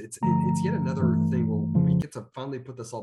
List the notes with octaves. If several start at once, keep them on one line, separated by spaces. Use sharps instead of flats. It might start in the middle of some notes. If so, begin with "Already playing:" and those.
G2 D3 F3 A3 A#5
G2 E3 A3
F2 C#3 F3